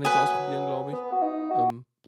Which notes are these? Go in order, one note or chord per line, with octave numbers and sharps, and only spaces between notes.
F#3 B4 G#5 D#6
B3
F#4
D#4
F#4